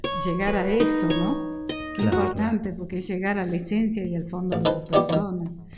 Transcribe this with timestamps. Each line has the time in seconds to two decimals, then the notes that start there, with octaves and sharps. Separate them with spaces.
0.04 C#5
0.47 B4
0.80 D#4
1.10 C#5
1.69 D#5
1.99 A#5
2.12 F#4
4.52 A1
4.65 D#3 A4 B4 C5
4.93 A#2 D#3 G3 B3 G4
5.09 E2 D#3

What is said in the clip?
llegar a eso, ¿no? Qué importante, porque es llegar a la esencia y al fondo de la persona